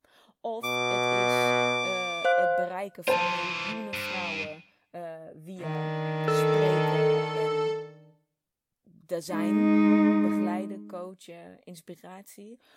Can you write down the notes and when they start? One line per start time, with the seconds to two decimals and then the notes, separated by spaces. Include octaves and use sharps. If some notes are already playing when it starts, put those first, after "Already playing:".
0.63 B2 D6
2.25 C5 F5 F#6
3.08 E3 F4 C5 A5
3.94 G2
5.60 D#3 D4
6.28 A4
9.33 G#3 D#4